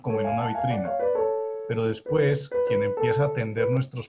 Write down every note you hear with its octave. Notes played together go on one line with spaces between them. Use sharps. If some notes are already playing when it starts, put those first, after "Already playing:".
A4 C#5
F5 G#5
F#5 A5
F5 G#5
D5 F#5
C#5 F5
B4 D5
A4 C#5
B4
B4
B4
A4
B4